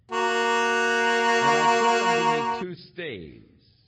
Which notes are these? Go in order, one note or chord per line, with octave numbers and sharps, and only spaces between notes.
A#3 F#4